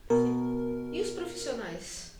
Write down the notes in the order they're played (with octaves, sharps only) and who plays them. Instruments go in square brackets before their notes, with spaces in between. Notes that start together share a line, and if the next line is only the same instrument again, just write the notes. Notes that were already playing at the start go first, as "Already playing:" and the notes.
[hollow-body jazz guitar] B2 [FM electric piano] A#4